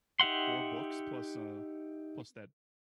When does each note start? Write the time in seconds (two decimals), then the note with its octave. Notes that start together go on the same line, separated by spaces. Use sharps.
0.20 D#4 G4 E5 F#5 C6